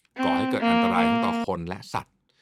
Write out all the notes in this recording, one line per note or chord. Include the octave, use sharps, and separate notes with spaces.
C4
A#3
A#3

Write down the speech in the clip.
ก่อให้เกิดอันตรายทั้งต่อคนและสัตว์